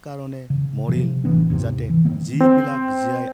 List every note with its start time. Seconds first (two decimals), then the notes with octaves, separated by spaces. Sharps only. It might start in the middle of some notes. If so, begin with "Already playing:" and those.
0.50 C#3
0.88 C3 F3
1.24 A1 E3 B3 D4
1.50 D#2 G#2 C3
1.90 E3
2.05 D#3 A#3 B3
2.40 C4